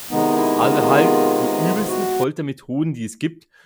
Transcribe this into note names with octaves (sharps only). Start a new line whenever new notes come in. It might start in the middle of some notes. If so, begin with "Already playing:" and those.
C3 D#3 G#3 B3 D#4
E4
F4
F4
F#4